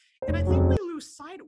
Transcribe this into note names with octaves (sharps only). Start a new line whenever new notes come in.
C5
F1 C#5
F2 C#3 F#3